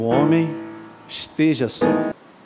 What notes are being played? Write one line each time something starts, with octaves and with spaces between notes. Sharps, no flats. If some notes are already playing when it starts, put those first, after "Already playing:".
A1 E3 A4
D#3 E3 G#3 A3 B3